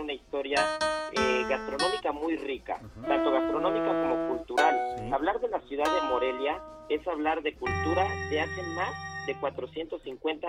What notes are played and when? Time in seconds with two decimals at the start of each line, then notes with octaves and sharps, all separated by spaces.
0.57 D#4
0.81 D#4
1.17 A3
1.80 F#4
3.04 E4
3.55 E3
4.58 B2 F#5
5.85 D#4
7.66 F2 D#3 G4 A#6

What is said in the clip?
una historia eh, gastronómica muy rica, tanto gastronómica como cultural. Hablar de la ciudad de Morelia es hablar de cultura de hace más de 450,